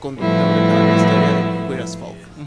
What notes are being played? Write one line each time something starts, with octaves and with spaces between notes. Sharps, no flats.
A2 F3 G3 A3 B3 E4